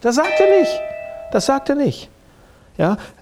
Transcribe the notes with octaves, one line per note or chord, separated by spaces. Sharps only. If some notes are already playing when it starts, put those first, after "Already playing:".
D#5 E5 G5 A5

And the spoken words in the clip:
Das sagt er nicht. Das sagt er nicht. Ja?